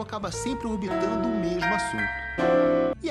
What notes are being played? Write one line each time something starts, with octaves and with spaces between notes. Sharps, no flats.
A#4
F#3 E4
F5 A#5 G6 A#6 D7
G6 B6
F3 C4 D4 E4 F#4 C5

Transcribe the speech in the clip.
acaba sempre orbitando o mesmo assunto. E